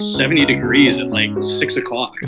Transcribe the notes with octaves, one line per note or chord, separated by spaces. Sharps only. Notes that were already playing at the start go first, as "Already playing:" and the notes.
Already playing: G#3
C#2
C#2
B2
C#4
G#2
F#4